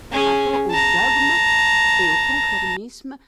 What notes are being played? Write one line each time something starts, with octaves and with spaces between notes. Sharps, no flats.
C#4 G#4
A5 A#5